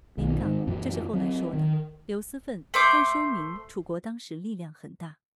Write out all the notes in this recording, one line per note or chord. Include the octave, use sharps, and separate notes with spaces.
B1 D#3
G#2 D#3
F#2 A#2 E3 F#3
F#3 C4
D#3
A3 C5 D6